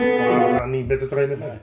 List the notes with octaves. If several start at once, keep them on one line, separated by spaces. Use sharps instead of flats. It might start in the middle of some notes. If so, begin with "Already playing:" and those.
Already playing: B3 A4
G#4
F#4
F4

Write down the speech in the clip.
Van nou, we gaan niet met de trainer verder.